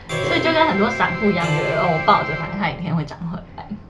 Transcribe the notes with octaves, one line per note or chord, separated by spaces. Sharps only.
B2 E4 G4 C5 C#5 D6
D3 F3 A5